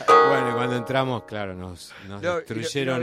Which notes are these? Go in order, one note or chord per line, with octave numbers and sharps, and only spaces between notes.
D#3 F#3 C#4 A4 A#4 D#6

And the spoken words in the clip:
bueno, y cuando entramos, claro, nos, No, destruyeron